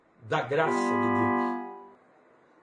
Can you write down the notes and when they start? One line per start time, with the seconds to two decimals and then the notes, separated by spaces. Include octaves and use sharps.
0.63 G3 B3 F4 G4 G#5 B5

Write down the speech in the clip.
da graça de Deus